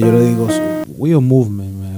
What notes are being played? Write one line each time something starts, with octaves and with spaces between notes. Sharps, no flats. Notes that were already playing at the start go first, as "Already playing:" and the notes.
F3
D#4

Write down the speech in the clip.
Yo le digo, we a movement, man.